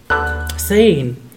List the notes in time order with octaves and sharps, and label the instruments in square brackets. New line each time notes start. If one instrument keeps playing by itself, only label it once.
[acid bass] D#2 [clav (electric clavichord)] D3 A4 B4 [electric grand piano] F#6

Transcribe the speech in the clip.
saying,